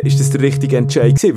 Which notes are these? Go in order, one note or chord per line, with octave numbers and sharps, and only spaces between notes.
C#3
C#3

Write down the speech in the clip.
ist das der richtige Entscheid gewesen?